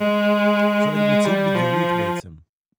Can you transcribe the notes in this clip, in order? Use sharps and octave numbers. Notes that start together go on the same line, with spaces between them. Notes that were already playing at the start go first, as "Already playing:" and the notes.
Already playing: G#3
G#3
G3
F3